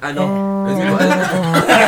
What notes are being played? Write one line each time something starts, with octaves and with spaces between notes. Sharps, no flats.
F#3
G3
F#3
G3
F#3
F#3
F#3
E3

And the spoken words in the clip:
ah, no, es mi